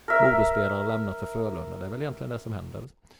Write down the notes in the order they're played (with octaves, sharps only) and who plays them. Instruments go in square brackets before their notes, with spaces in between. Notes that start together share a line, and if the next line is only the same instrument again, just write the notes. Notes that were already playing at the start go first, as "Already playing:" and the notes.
[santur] A#4 E5